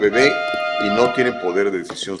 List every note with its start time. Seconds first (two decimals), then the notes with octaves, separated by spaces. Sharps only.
0.11 D#5 F5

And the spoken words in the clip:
bebé y no tienen poder de decisión